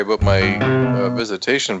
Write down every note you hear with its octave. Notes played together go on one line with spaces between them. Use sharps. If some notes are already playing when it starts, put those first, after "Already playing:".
G2
G#2
C3
B2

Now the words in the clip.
about my uh, visitation